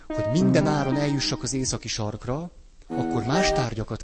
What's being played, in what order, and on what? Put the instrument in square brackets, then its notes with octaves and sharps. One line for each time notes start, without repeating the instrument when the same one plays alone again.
[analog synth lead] D#4
C3
G3
G5
D#4
[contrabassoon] E2 [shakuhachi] F#5
[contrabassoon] D#3 [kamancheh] G4 [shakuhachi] D#5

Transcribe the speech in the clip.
hogy minden áron eljussak az északi sarkra, akkor más tárgyakat